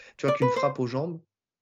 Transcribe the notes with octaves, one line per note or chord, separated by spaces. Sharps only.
D5
B4
C5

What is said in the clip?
tu vois qu'une frappe aux jambes